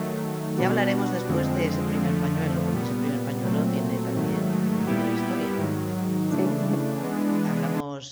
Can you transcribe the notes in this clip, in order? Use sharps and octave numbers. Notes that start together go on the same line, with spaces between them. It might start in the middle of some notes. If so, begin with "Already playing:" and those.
Already playing: D#3 F#3 A3
B2 G3 B3 D4 F#4
F2 D3 F3 G#3 C4
F2 D3 F3 A3
A#2 G3 B3
A#2 F#3 A3 C4
G#2 D#3 F#3 A3
A#2 G3 B3 E4 G4
G#2 D#3 F#3
C#3 E3 A3 D4
E3 G#3 B3 D4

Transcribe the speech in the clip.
Ya hablaremos después de ese primer pañuelo, porque ese primer pañuelo tiene también un poquito de historia. Sí. Hablamos,